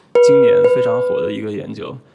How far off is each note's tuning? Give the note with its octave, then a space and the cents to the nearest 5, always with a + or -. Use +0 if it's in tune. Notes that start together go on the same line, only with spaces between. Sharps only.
B4 -30
B4 +15